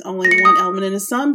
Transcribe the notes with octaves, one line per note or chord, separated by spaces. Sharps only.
A#6
C#7
A#6
D#6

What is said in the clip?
only one element. And in some